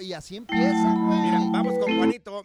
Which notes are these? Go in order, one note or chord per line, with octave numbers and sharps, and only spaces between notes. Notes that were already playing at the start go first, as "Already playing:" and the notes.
F#3 A3 E4 G5
A5
B5
A5
G5
B4
A3 C4 E4 A4